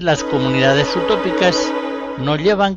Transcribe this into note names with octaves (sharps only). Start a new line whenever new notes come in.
C#4 D#4 A4 B4